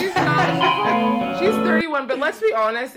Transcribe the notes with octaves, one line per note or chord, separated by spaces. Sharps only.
C#3 E3
F#3 F4 F#4
G5 G#5 B5 C6
A3 B3 C#5 F5
F#3 C#4
A3 D4 B4 C#6 E6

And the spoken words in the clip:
she's not. She's like she's 31, but let's be honest.